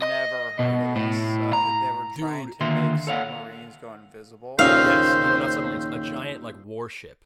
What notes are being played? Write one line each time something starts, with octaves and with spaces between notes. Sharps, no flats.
D#5
B2
A2
A#5
D3 D#3 A#3 F4 E5 C6
A4 C#5 F5 F#5
D#2 A#2 C#3 C5 F5